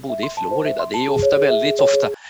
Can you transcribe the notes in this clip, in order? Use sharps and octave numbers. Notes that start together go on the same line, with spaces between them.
E5
C6
A5
C5
E5
C6
A5
G#4
C#5
G#4
E5
G#4
C#5
G#4